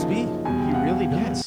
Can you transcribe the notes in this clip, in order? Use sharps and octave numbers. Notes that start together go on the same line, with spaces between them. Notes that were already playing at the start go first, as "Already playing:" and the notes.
Already playing: F#2 C#3 F3 A#3 D#4 A5
E2 B2 G3 G#5
G5
F5
F#5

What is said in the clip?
to be. He really does. Yes.